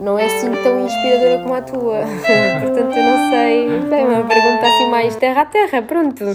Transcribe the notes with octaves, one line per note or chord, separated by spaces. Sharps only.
G3 A4
D5
A3 F5
F3
C3
D3
C4 E5
C4
D4 G5
D4
A#3
A3 A5
A#5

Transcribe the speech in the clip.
Não é assim tão inspiradora como a tua. Portanto, eu não sei. Bem, uma pergunta assim mais terra a terra, pronto.